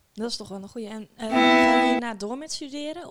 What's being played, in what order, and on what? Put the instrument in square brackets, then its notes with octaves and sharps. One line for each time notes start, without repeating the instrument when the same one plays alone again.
[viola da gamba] B3 E4 [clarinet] C4